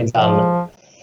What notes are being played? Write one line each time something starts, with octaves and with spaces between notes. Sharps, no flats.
F3